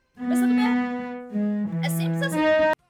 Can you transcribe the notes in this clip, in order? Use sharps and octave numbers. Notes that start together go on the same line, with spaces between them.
B3
G#3
E3
D#4